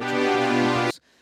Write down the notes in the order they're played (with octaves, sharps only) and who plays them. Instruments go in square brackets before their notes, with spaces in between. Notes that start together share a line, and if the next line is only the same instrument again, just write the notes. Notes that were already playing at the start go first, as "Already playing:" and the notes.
Already playing: [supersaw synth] B2 B3 D4 G4
F4